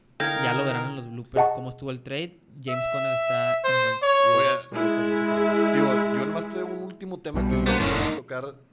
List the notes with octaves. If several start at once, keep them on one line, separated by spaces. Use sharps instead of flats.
D3 D#4 E4 A#4 F5 G5 G#6 A#6
G#4 D#5 F#5 A5 C#6
E5
C5
C#5
G#3 E4 G#4
B1 B2 G3
C3
G#3 A#3 B3 D4 C5
F1 F#2 A2 D3 D#3 C#4
D#4